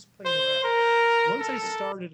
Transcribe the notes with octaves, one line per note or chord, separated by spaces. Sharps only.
C5
A#4
A4